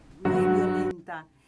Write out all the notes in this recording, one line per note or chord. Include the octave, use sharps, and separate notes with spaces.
G2 F#3 F#4
G2